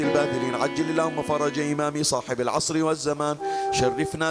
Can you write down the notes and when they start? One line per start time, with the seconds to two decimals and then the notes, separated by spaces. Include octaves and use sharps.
0.03 F3 B3 C#4 A#4 B4
3.40 G4 G5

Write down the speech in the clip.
الباذلين. عجل اللهم فرج إمامي صاحب العصر والزمان. شرفنا